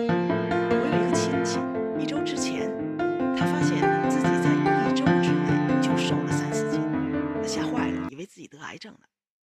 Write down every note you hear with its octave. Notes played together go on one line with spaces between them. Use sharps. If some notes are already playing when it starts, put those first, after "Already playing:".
Already playing: A#3
F3
A2
F4
A#3
F3
A2
F4
C4
A3
D#3
F4
C4
A3
D#3
F4
C4
F3
D3
G4
C4
F3
D3
G4
C4
F3
D3
D3
C4
F3
D3
D3
A3
D#3
F2
D4
A3
D#3
F2